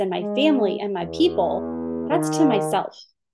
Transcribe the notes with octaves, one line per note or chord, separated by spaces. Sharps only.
G#3
E2
D#3